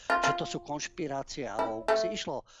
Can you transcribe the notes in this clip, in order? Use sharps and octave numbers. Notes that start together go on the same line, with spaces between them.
F4
F4
E4
A3